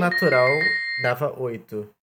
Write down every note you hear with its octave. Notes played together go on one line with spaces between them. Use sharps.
A#6
C7
C7
A#6